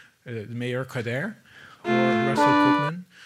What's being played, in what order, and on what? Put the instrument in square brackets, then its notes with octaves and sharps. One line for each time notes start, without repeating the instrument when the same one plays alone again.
[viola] A3 F4
[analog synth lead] D4 [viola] B4 D5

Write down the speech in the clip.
uh, Mayor Coder or Russell Koopman